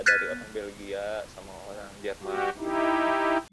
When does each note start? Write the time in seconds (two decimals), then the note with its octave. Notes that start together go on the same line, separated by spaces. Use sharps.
0.06 F6 F#6 G#6 A6 B6 D#7
2.23 F#4 G4
2.59 D#4 E4 G4